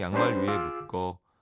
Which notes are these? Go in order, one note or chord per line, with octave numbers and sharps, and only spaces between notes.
G3 C#4 D4 B4 C5
F4 G#4 D6 E6